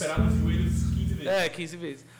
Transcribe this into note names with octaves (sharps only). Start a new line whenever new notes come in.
B1 E2 A3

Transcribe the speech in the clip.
recuperado os joelhos 15 vezes. É, 15 vezes.